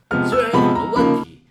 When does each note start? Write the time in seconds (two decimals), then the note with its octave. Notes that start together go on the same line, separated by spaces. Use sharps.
0.11 C3 F3 G#3 B3 F6
0.32 E6
0.53 C3 F3 G#3 B3 B5
0.75 A#5
0.96 C#3 F3 A#3 D#4 B5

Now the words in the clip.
虽然有很多问题。